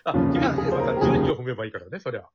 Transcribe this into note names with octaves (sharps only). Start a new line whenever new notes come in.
F1 D#2 C#3 F3 F4
F4
G#4
C5
A#4
G4
F1 D#2 C#3 F3 G#4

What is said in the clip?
あ、厳しければさ、順序を踏めばいいからね、そりゃ。